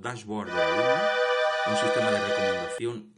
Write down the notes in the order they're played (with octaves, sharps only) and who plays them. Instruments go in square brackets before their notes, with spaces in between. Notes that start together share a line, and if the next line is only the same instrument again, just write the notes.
[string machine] B4 D#5 G5 D6 F#6 A6